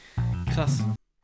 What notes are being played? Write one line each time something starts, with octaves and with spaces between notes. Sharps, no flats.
A#1
F2
B1 D#3
C#3 E3 B3
A2 G#3